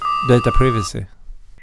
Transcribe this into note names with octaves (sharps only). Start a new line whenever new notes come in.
D6 D#6